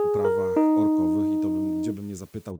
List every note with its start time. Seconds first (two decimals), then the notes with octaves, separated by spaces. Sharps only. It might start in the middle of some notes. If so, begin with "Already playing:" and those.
Already playing: G#4
0.25 A#4
0.56 D#4